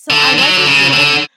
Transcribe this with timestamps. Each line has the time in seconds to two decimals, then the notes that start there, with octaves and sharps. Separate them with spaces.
0.10 D3
0.38 F#3
0.57 D3
0.66 C#3
0.93 D3